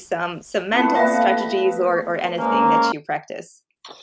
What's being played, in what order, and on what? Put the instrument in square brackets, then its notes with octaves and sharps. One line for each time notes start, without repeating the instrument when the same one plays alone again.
[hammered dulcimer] A3 B3 B4 [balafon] C4 E4 F4
[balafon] A#3 D5 [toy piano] E5 F5 G5
[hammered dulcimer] G#3 C#4 [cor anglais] A#3 [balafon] C5